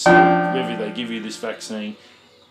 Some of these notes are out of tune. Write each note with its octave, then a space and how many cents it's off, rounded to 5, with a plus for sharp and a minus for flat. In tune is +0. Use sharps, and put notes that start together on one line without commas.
F3 +0 D4 +0 G5 -30